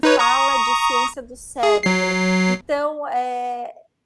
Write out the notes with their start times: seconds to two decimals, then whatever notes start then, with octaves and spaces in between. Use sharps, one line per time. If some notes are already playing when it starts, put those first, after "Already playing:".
0.03 D#4 B4 C#5
0.19 A#5 C#6 D#6
1.63 G#4
1.83 F#3 C7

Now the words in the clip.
fala de ciência do cérebro. Então, é,